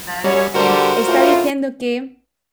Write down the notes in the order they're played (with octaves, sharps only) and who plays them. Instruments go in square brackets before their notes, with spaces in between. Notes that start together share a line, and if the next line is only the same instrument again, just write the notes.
[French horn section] F#2 C#5 [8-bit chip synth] G3
[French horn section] D3 G3 [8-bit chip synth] F#4 A#4 C5
[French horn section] A2 A3 F4